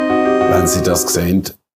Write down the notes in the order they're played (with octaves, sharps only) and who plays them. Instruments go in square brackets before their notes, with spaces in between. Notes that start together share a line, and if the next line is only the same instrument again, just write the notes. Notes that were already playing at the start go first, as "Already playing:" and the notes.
Already playing: [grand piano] C4 D#4 [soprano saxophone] D#5
[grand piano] F#4
G4
F#4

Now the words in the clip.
Wenn sie das sehen,